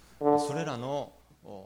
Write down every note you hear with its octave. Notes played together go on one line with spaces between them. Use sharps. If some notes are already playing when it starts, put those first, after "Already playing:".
D3